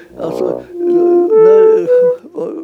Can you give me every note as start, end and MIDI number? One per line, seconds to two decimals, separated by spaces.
0.11 0.59 35
0.71 1.24 65
1.29 1.77 69
1.87 2.11 71